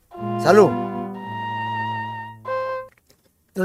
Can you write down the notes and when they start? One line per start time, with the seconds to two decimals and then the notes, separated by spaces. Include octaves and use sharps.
0.17 A#2 G#3 F4
0.64 G3 B3
1.21 A2 A#5
2.46 C5